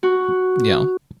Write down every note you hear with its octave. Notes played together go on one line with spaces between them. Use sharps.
F#4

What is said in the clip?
you know